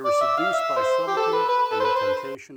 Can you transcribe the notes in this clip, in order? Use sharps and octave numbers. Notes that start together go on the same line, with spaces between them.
D5
E5
F5
E5
C5
G4
A4
B4
B4
A4
C5
B4
C5